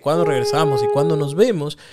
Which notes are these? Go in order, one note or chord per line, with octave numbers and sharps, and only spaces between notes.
G#4